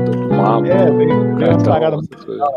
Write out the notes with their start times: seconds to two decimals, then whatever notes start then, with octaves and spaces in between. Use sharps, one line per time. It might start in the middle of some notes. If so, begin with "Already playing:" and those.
Already playing: B2 F#3 B3 B4
0.30 C#3 G#3 D4 F4
0.70 B2 F#3 B3 A4
1.10 B2 G#3 B3 B4
1.50 A2 F3 B3 D4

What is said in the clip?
Do, do mapa. É, veio, veio umas paradas dentro